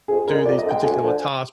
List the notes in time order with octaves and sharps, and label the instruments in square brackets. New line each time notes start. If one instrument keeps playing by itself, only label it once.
[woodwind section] F2 [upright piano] G#4
[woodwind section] D3 G#3 [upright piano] A#4
[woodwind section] F2 [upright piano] D5
[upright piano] D#5
[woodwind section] D3
[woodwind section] G#3 [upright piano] G5
[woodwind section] D2 [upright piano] G#5
[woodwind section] D3 F3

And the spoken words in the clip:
do these particular tasks.